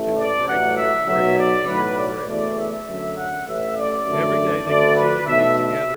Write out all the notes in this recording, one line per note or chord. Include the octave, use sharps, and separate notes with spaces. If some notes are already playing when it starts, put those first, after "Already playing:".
Already playing: A1 A2 A3
D5
A1 A2 F#3 A3 F#5
E5
B1 B2 F#3 E5
D5
B1 A2 F#3 B4
D5
F#1 E2 E3 A3 D5
E5
F#2 D3 F#3 A3
F#5
A1 A2 A3 E5
D5
F#2 D3 A3
D2 D3 A3 D5
B4
B1 B2 A3 E5
E5